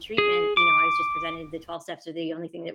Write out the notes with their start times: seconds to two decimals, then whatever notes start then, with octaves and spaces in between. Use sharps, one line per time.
0.18 G#4
0.57 D6